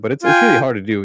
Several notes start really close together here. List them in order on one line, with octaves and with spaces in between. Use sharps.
F4 G#5 G5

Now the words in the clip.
but it's it's really hard to do.